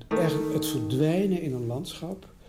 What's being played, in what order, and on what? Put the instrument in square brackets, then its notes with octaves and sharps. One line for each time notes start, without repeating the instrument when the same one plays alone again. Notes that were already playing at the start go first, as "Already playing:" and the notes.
[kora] D#3 A3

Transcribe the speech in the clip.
het, verdwijnen in een landschap,